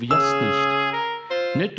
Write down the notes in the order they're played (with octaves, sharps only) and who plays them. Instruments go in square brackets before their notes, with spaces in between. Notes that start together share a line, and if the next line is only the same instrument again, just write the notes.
[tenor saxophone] C#3 [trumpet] G#4 [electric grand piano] E6
[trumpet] A#4
[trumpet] F4 [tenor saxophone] C5